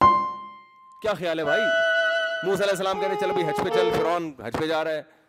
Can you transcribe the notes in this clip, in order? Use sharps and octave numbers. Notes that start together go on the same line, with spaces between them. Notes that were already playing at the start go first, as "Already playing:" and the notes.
C6
E5 F#6
G#4
A#3 A4